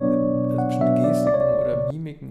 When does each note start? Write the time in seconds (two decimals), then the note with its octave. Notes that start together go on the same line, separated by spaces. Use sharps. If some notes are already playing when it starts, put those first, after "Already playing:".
Already playing: B2 F#3 B3 D4 C#5 D5
0.35 B2
0.58 F#5
0.81 F#3 B3 D4 E5
1.04 D5
1.26 C#2 D5
1.34 C#5
1.41 D5
1.72 C#3